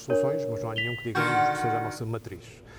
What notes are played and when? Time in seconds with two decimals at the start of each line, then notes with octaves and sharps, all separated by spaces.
0.10 D4 A#4 C#5
0.76 B6 F7 G7
1.15 D3 D#3 F#4 F6 G6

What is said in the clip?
soluções, mas não há nenhum que digamos que seja a nossa matriz.